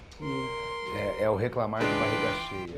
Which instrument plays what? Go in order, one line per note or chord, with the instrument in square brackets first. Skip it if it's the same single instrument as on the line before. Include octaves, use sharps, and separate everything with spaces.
[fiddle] A#4 C6
[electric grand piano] C#3 G#3 D4 [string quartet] E3 F4 G5 [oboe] B4 [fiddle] D6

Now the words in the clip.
E É, é o reclamar de barriga cheia.